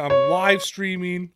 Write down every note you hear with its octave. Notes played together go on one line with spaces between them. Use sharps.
C#5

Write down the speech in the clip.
I'm live streaming.